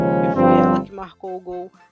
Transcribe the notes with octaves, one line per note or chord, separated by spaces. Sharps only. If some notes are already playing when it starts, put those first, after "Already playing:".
Already playing: D#2 C#3 F3 G#3 C#4
G1 G2 F3 C4